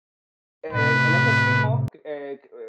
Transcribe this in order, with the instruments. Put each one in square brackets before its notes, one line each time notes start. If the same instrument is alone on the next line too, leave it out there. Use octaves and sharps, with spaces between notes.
[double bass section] A2 C3 [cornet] B4